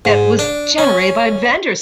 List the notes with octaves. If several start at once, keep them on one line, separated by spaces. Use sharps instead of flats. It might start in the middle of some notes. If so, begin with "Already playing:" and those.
G#2
D4
C#4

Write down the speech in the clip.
that was generated by vendors.